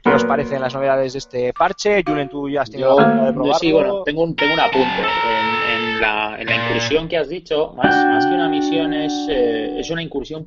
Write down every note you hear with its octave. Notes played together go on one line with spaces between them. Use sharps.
A#2 F#3 B3 A#4 B4
D6
F#4 F5
D#3 A3 A#3 F#4 A4 C5
A#4
F#2 A5
A4 A#5
A#2
D4 F#4 G5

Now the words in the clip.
qué os parecen las novedades de este parche. Julen, tú ya has tenido la Yo, oportunidad de yo probarlo. sí, bueno, tengo un, tengo un apunte. En, en la, en la incursión que has dicho, más, más que una misión, es, eh, es una incursión